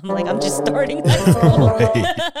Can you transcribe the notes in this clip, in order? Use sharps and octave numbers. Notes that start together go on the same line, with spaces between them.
G3
F3
C#3
D3
C#3
D3
F3
G3
A#3
A3
G3
A3
A3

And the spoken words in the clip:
I'm like, I'm just starting high school.